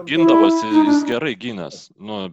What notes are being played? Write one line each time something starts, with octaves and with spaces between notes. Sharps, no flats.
E4
D#4
D4